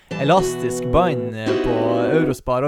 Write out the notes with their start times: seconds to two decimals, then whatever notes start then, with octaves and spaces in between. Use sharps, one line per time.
0.11 E3 G3 A5
0.37 B2 E3 F#4
1.46 B3 C4 D#4 E4 F#4 G4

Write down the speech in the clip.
elastisk bånd eh, på Eurospar.